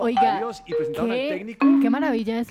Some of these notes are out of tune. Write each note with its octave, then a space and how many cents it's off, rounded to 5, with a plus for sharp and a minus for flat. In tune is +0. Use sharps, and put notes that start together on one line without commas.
G5 -20
A#4 +10
C#4 -10